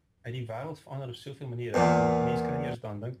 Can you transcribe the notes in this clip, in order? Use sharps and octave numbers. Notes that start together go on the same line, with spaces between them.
E2 A#2